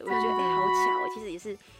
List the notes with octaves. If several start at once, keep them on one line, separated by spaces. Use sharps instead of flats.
F#4 B5